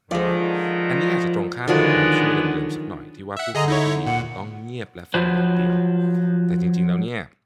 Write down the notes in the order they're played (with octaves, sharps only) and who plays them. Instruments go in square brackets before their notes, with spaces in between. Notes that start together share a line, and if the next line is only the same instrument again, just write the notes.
[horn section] D3 D#3 [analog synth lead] F3 [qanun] G#3 D5
[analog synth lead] D3 [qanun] D#3 F3 F#3 [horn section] G#3 B3 D4
[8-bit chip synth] E5 F#5
[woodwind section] D3 [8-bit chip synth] G#4 D#5 A#5
[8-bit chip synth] D#4 E4 C#5
[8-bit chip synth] A#2 [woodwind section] F#5
[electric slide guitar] F3 F#3 B4 C5